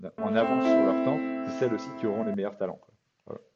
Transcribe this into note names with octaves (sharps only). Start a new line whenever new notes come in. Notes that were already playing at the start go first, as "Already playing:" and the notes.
A3
C4
E4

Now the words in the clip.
en avance sur leur temps, c'est celles aussi qui auront les meilleurs talents.